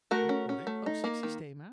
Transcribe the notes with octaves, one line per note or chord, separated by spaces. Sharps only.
A3 F#4 A#4
C#4
C#4
A3
D#4
A#3
D#3